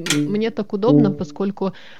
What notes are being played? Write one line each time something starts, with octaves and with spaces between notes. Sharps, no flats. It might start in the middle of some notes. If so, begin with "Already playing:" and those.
D3
D3